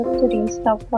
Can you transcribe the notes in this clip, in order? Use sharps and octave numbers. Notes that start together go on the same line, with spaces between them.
C4 F4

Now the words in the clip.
туристов.